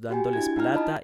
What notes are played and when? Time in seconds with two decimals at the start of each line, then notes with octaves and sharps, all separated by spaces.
0.09 F#4 G4 G5 G#5
0.33 D4 E4 G#6
0.56 D#4 F4 G5 A#5 F6
0.74 D#5 A5 B5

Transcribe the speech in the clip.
dándoles plata